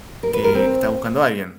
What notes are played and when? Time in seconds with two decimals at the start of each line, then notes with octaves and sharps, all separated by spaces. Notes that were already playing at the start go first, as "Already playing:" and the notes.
0.23 A#4
0.34 B4
0.44 A#4
0.55 C4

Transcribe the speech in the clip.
que, que está buscando a alguien.